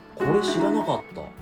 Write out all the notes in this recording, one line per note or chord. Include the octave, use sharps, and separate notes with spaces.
G#3 F#4
D4 E4 E5
E5 A#5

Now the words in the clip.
これ知らなかった。